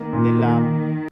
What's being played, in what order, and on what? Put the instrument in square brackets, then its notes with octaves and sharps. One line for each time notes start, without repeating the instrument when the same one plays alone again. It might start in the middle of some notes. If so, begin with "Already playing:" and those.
Already playing: [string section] D#3 [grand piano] A#3
[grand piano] A#2
A#3